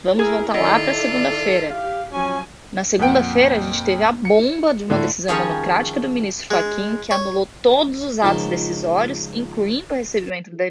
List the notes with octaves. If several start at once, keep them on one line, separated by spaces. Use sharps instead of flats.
E4 G#4 A#4
D#3 E4 F4 A4 D5 D#5
G4 F5
F3 F#3 C#4 G#5
F2 A#2 F#5 G5 D7
C#7
A2 D3
D#3 F3 G3 C#4 G#4 C#5
G#3
C#5
C#2 D#3 F3 A5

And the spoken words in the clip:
Vamos voltar lá para segunda-feira. Na segunda-feira, a gente teve a bomba de uma decisão monocrática do ministro Fachin que anulou todos os atos decisórios, incluindo o recebimento